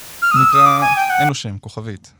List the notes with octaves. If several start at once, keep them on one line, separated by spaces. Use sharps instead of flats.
F6
D#6
E6
D#6
D6
G#5
G5
F#5